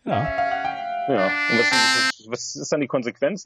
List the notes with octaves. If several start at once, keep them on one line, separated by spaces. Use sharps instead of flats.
C#4 F5
E5
F5
F#5
G5
D4
C4 A5